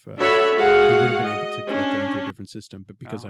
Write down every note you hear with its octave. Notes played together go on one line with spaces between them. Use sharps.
D4 F#4 A4 C#5 E5 B5
G#3 F#4 G#4 F5 F#5
D#5
C#4 D4